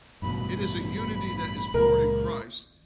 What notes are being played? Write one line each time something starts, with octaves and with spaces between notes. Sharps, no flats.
A1 G2 B2 B5
C#2 A#2 G#3 A#4